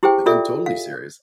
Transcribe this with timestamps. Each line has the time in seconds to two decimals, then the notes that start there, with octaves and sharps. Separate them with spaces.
0.03 E4 G4 G#4 C5 G5
0.26 F4 G#4 A4 D5 E5
0.66 F5